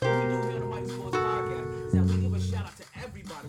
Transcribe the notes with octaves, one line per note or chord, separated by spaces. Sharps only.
B2 G4 A#4 C5
F#4 A4
F#2